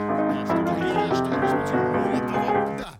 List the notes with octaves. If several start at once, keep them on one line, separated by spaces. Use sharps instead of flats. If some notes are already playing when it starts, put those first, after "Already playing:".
Already playing: G#2
G#1
D#4
G#2
F2 E4
F4
E3
F#4
F2
G#4
C3 G4
G1
G4
G1
B2 F#4
C#2
G4
B2
C#2 G#4
G#4
C#2 G4